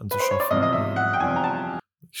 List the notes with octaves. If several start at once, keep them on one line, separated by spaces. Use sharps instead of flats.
B4
C5
C#5
D5
E2 C3 F3 D#5
D#5
E5
F#5
G5
E2 C3 F3 G#5
A#5
A5